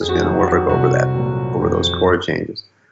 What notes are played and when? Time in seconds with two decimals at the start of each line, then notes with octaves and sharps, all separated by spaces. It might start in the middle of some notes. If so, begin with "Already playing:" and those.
Already playing: F2 G#4
0.09 F#4
0.24 D#3 F#3
0.39 F#4
0.69 C2 F#4
1.15 A#2 F#3
1.60 F2